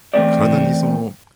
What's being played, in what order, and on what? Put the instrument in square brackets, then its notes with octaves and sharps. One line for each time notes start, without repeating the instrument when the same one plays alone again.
[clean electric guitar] E2 A#2 A3 C4 D5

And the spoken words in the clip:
体にその、